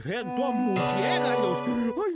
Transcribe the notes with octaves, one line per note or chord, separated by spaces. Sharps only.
B3
C#3 D4 B4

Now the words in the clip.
ver dos murciélagos. Ay,